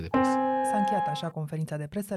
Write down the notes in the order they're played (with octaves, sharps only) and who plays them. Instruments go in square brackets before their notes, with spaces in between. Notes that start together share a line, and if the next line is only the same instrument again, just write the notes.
[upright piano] C4 [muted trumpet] G#5